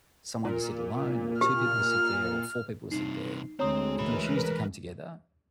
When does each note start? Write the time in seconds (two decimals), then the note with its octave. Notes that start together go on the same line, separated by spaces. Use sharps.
0.45 A#2
1.41 G4 F6
2.91 G2 C3 D#4 C7
3.59 D2 G#3 C4 C#5 A#5 D#6
3.98 E3 A#4 B4 B5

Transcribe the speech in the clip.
someone to sit alone or two people to sit there or four people to sit there. You can choose to come together